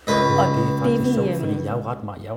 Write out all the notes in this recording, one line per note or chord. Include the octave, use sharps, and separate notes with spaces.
C#2 B4 D#5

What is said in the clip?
Og det er faktisk det, vi, sjovt, fordi øhm, jeg er jo ret meget, jeg